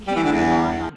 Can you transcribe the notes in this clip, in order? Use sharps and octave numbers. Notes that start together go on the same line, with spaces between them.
G3
E3
D3
E2